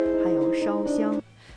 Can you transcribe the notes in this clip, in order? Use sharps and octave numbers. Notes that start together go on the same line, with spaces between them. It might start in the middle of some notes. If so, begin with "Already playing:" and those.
Already playing: G#3 E4 C5
D#4
D#4
D#4
D4